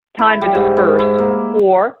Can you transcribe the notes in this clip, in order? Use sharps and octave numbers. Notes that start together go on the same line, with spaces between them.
E4
G3
G#2
E4
E4
A#3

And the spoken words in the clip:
time to disperse, or